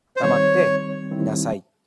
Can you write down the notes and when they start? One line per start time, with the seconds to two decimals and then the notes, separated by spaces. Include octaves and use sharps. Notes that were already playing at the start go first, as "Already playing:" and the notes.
0.16 C5
0.22 D#3 G3 C4 C#5
1.11 D#3 G3 C4 E4